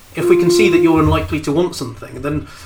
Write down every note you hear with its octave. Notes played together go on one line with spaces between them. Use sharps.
F4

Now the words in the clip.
If we can see that you're unlikely to want something, then